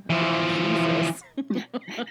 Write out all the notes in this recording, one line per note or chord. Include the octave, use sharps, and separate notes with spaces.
E3 F3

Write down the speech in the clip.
who- Jesus,